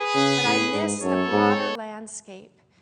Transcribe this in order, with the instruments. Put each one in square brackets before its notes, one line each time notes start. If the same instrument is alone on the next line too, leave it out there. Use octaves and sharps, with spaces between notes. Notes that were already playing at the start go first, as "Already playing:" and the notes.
Already playing: [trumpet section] G#4 B4
[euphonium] C#3
A2
G#2
[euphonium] F#2 [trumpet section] A4 C#5
[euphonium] G#2